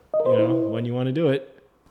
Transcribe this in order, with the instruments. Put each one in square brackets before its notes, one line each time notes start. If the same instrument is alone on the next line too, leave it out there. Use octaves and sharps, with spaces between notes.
[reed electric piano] D#5
A#4
C5
B4
E4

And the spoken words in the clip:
you know, when you want to do it